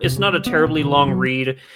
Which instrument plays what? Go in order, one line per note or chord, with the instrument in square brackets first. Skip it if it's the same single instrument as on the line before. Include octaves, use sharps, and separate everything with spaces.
[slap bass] C3
C#3
G3
B3
B2
D#3
G2
F#3